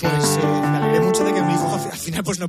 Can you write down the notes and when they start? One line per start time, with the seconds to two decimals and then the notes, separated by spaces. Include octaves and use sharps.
0.04 D3 A4
0.24 G2
0.30 G4
0.43 D4
0.49 F4
0.56 G4
0.63 D3
0.82 A3 A4
1.02 A3
1.14 F4
1.21 D4 G4
1.41 D3
1.60 A1 F4